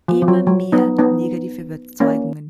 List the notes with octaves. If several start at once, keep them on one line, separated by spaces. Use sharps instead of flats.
F3
F3
F#3
F#3
B3 D#4
B3 D#4
A#3 C#4